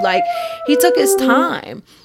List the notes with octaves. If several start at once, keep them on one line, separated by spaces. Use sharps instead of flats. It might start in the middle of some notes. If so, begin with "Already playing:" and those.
Already playing: F5
E5
B4
G4
C4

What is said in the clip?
Like he took his time